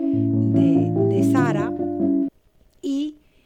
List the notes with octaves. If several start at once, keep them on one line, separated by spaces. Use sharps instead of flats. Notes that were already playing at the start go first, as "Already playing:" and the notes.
Already playing: C#4 E4
A2
A2
E3 C#4 E4
A2 D4 F4
A2 E4 G4
G3 C#4 E4
D3 D4 F4
E4
G2 D4 F4
G2 D4 F4
G3 C#4 E4